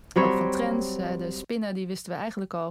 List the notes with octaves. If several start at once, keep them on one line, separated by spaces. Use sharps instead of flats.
F#3 G3 C4 C#5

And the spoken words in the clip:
Ook van trends. De spinnen, die wisten we eigenlijk al.